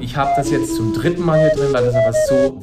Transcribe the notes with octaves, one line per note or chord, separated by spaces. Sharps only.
F5
E4
E4
F4
F4
D#5
G#4
B4
E5
D#5
C#5